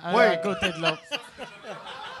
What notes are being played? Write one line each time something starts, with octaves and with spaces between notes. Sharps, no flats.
B4 E5